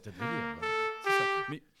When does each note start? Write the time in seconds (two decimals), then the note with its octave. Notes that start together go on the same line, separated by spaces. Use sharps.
0.20 A#3
0.62 A4
1.05 G4